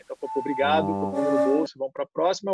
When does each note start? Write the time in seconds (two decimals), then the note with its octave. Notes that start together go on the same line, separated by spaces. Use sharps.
0.23 A5
0.63 G2
1.13 C#4 D5